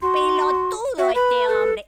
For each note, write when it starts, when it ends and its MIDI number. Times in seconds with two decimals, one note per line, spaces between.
0.02 0.75 66
0.02 0.70 84
0.98 1.11 66
0.98 1.13 76
1.15 1.71 71
1.15 1.45 83
1.48 1.74 69